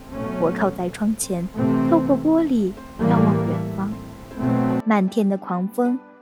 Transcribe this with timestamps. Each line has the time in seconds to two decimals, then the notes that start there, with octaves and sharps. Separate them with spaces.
0.13 B2 F#3 A3 C#4
1.56 C3 E3 A3 C4
2.97 A2 E3 G3 A#3
4.39 B2 F#3 A3 C4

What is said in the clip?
我靠在窗前，透过玻璃眺望远方，漫天的狂风